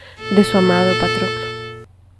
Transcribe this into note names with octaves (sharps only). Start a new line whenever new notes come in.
A#2 A4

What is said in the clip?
de su amado Patroclo.